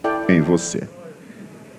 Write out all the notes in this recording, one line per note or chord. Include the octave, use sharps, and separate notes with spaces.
E4 A4 D5 G5